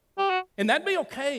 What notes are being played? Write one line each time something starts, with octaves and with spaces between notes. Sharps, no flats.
G4
F#4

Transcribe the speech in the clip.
And that'd be okay.